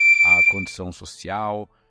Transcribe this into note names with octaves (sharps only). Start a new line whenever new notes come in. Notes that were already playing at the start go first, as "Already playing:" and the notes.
Already playing: D7